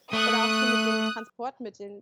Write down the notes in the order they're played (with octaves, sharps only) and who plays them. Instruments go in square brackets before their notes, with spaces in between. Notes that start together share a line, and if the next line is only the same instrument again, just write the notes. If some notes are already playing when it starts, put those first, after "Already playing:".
[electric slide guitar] A3 [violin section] D#6 F#6